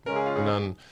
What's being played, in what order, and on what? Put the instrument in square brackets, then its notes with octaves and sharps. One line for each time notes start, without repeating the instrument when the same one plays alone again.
[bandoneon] C#3 G#3 C#4 [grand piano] A#4
[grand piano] G#4
F4
D#4 G#4